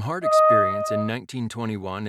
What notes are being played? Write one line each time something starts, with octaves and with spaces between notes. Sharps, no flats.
D#5